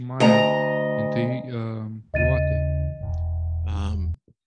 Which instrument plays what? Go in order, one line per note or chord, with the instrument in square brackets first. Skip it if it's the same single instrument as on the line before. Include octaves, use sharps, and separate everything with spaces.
[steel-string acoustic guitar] D2 D#5 A#5
[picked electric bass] D#2 C#3 E3 [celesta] D#5 A6 D#7
[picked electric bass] E1 E2